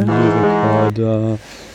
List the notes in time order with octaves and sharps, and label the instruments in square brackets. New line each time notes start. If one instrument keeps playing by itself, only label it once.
[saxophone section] G#2 [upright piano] E3
[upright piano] G#3